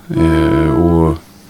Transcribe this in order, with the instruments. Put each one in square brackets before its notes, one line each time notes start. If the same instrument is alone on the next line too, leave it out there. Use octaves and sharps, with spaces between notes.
[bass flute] E4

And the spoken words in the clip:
Eh, och